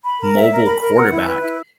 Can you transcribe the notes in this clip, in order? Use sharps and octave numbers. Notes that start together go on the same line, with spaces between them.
B5
A#4
E5
A#4
B5
A#4
F#5
E4
B4
E4